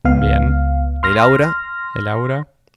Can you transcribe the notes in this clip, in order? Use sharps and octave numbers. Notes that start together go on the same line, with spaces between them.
C#2 B3 F5
C6 F6 A#6